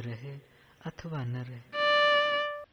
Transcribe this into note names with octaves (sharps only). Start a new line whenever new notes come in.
D5